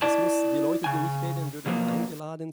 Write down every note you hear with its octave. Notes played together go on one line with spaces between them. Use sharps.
E4 D5 A5
C#3 G#5
B2 F3 F#3 A#3